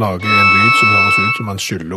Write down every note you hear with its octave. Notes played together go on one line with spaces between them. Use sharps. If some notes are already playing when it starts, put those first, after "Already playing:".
C#6 E6